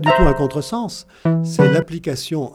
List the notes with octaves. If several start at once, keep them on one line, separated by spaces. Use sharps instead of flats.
C5 E5 A#5
E3
D3 F#3 B4